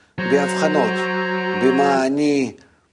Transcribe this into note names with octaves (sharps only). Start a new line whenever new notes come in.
F#3 C5 A#5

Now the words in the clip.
בהבחנות, במה אני